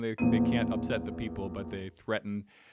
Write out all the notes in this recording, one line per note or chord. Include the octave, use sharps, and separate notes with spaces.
A#1 E2 A#2 B3 D#7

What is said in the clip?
they they can't upset the people, but they threaten